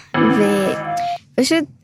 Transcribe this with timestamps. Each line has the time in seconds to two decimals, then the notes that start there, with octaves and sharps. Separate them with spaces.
0.14 G#1 E3 B3
0.38 D#4
0.64 D#5
0.85 F5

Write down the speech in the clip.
ופשוט